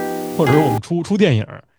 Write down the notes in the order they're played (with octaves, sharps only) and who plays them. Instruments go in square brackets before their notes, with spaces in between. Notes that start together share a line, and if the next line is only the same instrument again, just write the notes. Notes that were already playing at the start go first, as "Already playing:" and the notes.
Already playing: [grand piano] F3 B3 D#4 [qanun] G4
[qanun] G#4
[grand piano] C3 D#3 G#3 D4 [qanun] G4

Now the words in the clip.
或者说我们出出电影，